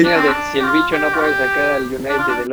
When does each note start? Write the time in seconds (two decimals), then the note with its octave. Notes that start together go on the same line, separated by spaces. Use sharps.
0.05 D4
0.16 C4
0.28 D4
0.60 G4
0.64 F4
0.93 G4
1.14 F4
1.21 G4
2.09 D4
2.18 F4
2.28 D4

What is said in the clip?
Imagínate, si el bicho no puede sacar al United del